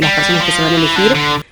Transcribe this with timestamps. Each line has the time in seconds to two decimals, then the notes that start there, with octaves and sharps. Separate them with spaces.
0.02 G3
0.40 F3
0.77 E3
0.96 D3
1.15 D3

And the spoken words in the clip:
las personas que se van a elegir,